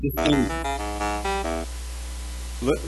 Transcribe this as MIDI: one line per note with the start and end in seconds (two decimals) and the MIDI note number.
0.17 0.27 40
0.32 0.45 43
0.49 0.64 52
0.64 0.76 49
0.79 0.97 44
1.00 1.18 44
1.25 1.39 55
1.44 1.62 40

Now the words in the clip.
is saying, look,